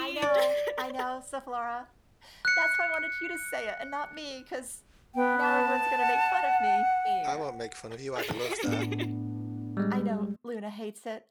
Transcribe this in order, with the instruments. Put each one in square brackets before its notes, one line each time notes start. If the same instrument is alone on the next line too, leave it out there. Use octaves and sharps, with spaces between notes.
[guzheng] D5
[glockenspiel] F#6 C#7
[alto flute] B3 [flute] G5
[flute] A5
[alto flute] F#5
[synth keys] A2 B3 D4
[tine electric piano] G3 G#3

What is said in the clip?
I know, I know, Zeflora. That's why I wanted you to say it and not me, because now everyone's going to make fun of me. I won't make fun of you. I love that. I know Luna hates it.